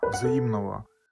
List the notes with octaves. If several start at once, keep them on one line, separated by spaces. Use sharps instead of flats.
B4
F#5
A4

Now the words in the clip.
взаимного,